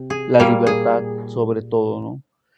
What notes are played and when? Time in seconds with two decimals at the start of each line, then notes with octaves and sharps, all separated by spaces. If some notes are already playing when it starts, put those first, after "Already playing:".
Already playing: C3
0.10 G#4
0.40 A#2 G3 A#3
0.67 G#4